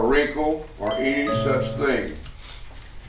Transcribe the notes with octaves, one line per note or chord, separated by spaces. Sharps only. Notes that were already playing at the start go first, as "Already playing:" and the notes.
E5 G7
A2 C3 C#5 D#6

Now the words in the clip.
wrinkle or any such thing.